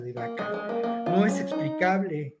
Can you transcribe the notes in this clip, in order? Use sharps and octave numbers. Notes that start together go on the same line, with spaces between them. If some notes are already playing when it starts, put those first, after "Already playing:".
A#3
G#3
G#3
A#3
A#3
F4
C#4
D#4